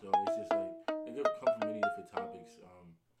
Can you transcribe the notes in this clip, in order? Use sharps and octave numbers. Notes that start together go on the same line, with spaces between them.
G#5
E4
E4
D#4
D#5
E5
D#4
F5
A#3